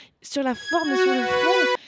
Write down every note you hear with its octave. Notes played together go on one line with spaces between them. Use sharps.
G#6
F#4
B4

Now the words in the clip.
sur la forme et sur le fond.